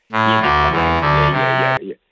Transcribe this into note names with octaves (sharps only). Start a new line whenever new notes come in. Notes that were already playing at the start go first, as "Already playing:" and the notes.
A2
D2 D3
E2 E3
D2 D3
C3